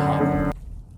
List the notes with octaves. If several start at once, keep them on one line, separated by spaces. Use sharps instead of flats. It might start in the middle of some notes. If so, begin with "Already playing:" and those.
Already playing: G1 F#2 D3 F#5
G1 F#2 D3